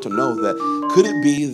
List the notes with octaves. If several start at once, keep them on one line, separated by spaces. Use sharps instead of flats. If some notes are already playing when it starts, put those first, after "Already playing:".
Already playing: G4
E6
E4 F6
A#4 E6
D4 D6
D5 C6
D4 A#6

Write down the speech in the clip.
to know that could it be